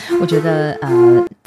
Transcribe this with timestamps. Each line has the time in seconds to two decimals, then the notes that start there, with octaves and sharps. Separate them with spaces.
0.09 F4
0.32 A4
0.87 F4